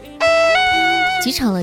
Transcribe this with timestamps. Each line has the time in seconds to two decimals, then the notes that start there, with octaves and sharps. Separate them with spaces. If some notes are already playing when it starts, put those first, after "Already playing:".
0.21 E5
0.55 F#5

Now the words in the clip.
几场了？